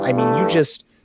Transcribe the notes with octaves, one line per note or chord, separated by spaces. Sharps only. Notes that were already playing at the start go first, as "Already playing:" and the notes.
Already playing: G2 E3
A3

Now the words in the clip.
I mean, you just,